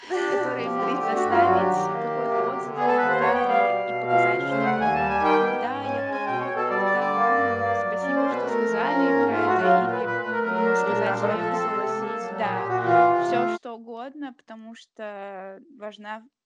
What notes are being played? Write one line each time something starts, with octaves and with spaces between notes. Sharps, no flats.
D4 G4
B2
F3
D3
A3 G4
F#4
G2
F4
F#3 F#4
G4
D#3
G4
A#3
C3
F#3
D3
B3 G#4
A4
D#2 B4
C5
B3 C#5
G5
G3
F5
B2
B2
F3 F5
C#3
A3 C5
F#5
D#2
G#5
G3 A5
G#5
D#3
G5
B3
G#2
C#4 G#5
A5
G#3
G#5
B2 G5
C#5
B2
A4
G3 D5
D5
D3
D5
A#3
G2
A#3
F#3
C#4 D5
C5
B2
B4
A3 A#4
F3
C#4
G#2
A3 F4
F#4
F#3
F4
A#2
B4
A#2
B4
A3 B4
A#4
F#3 A#4
A#4
D4
A#2
G#3
A4
F3
A4
C4 A4
C3
A#3
F#3
A#2 G#4
G4
A#2
F#4
E3 F4
C3
A3